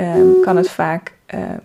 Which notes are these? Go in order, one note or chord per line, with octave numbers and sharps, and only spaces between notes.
F#4
F#4